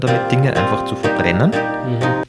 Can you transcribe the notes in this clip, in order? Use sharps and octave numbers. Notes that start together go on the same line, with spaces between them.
A#2 G3 C4 F4
A#2 G3 C4 F4
A#2 G3 D#4 G4
A#2 G3 D#4 G4
C3 F3 D#4